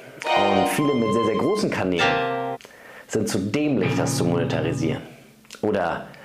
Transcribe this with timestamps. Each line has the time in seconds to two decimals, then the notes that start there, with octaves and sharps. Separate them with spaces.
0.25 F4 A#4 D5 D#5 F#5 G5
0.76 C6
1.99 C3 A#3 G4 A#4 A5
3.83 A#2 C#3 F3